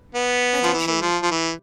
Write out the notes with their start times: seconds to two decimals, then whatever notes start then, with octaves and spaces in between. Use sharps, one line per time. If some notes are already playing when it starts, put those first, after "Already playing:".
0.14 B3
0.63 F3
0.73 E3
0.87 E3
1.02 F3
1.22 F3
1.31 E3